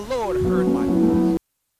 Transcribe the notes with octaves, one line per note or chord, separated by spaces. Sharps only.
F#4
F#3 B3
A3 C#4
F#3 B3 E4
A3
F#3 B3